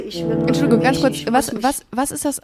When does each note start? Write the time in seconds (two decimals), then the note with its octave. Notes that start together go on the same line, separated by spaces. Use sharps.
0.16 E2 D3 E3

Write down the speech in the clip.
Ich will nur Entschuldigung, ganz kurz. Was, was, was ist das?